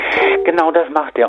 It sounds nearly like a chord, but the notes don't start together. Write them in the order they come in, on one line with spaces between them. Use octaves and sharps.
F#5 A#4 G4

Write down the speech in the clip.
Genau das macht er.